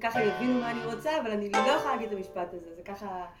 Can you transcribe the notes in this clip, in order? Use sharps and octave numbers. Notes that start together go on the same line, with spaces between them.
D3 F#4 C5 D#5 F#5 A#6 C7
G4 A4 C5 D5